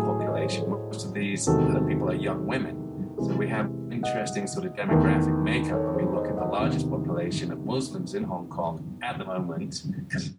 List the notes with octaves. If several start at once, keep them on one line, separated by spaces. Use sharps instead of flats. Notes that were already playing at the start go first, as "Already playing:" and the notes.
Already playing: A2 F#3 A3 G#4
D#5
C#5
C5
A4
G#4
E2 C3 D#3 G#3 F#4 A4
C3 E3 G#3
D#5 F#5
E2 D#3 A3
A4 C#5
G#4 C5
C5 D#5
D#5 F#5
E2 C3 D#3